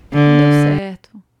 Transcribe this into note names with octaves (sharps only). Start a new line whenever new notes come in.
D3